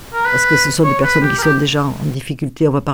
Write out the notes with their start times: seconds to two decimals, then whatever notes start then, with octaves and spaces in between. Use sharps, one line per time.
0.14 A#4
0.25 B4
0.84 C#5
1.03 B4
1.23 G4
1.38 A#4
1.42 G4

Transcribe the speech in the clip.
parce que ce sont des personnes qui sont déjà en difficulté, on ne va pas